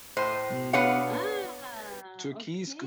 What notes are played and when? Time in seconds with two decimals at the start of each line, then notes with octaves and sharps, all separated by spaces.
0.17 A2 C5
0.73 B3 D4 B4 C#5 F5 F#5